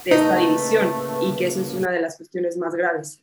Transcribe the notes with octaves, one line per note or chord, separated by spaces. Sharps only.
A2 C#3 A3 A#3 D#4 B4